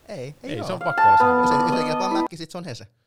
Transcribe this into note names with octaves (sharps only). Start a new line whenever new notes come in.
F5
A5
B3
D5
D#5
E4